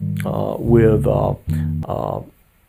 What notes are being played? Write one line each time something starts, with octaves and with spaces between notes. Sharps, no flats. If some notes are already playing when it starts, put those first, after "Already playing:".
Already playing: G#2 D#3 G3
C#2 C#3 F3 A#3
F2 D#3 A#3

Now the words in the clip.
uh, with uh, uh,